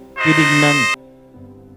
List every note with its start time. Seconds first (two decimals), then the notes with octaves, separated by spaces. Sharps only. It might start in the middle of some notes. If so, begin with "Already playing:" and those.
0.19 A3 D#4 F#4 C5 D#5